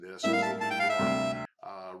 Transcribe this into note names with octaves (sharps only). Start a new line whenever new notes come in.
A2 G3 A#3 E4 E5
F5
A5
A5
G5
F5
E5
D2 C3 G3